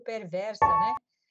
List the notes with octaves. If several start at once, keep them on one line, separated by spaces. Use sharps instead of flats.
A5 C#6